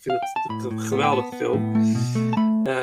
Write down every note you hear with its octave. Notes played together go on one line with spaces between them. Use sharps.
F5
G5
A5
A2 B5
A2
B3
G5
B3 A5
B3
A2
A3
B2
A3
A5
A3 B5